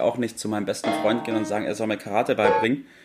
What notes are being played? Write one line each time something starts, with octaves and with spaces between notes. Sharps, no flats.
D#3 A3 E5 F5
D#4
F#4 A#4 C5 C#5 A5